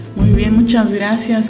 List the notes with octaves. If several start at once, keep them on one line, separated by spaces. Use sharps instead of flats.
A2 F3
A#3